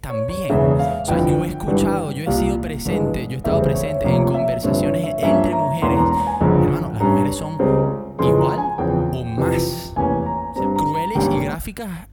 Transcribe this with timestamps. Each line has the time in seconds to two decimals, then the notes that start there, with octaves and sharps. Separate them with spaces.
0.10 C#5
0.29 C#5
0.50 E1 E2 C#3 E5
0.79 F5
1.08 G1 F2 E3 G5
1.67 G#1 G2 E3 G3
2.26 C2 A#2 G3 F5
2.85 G#1 G2 E3 G#3
3.44 F1 E2 C#3 G3 E5
3.60 C5
3.74 C#5
3.85 E5
3.89 C#5
4.04 F1 F2 C3 F3 A#3 C#5
4.34 E5
4.63 G1 G2 F3 C4 C#5
4.83 C#5
5.03 E5
5.23 G2 F3 A#3 C#4 E5
5.52 A#5
5.82 E1 E2 E3 A#3 C#4 C6
5.96 A#5
6.11 A#5
6.27 G#5
6.40 G1 F2 C#3 F3 A#5
7.00 G2 G3 C#4 A#5
7.59 C#2 C#3 G3 C4
8.19 F2 C#3 E3 G#3 C6
8.39 A#5
8.58 G#5
8.78 E2 C#3 F3 C4 G5
9.37 F2 C3 E3
9.96 F1 E2 E3 A#3 C#4 G#5
10.26 A#5
10.56 G2 G3 C4 A#5
10.76 A#5
10.95 A#5
11.15 G#1 G2 G3 A#3 C#4 G5